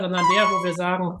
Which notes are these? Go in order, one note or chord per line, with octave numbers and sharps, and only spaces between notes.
C6
B5
C#6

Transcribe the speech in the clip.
sondern der, wo wir sagen,